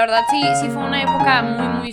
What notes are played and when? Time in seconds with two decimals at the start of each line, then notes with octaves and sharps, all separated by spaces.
0.17 A#5
0.29 G#5
0.42 C#3 F5
0.62 A#3
0.80 F2
1.01 F2
1.07 A#5
1.20 C#3 G#5
1.40 A#3
1.59 F2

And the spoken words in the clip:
verdad sí, sí fue una época muy, muy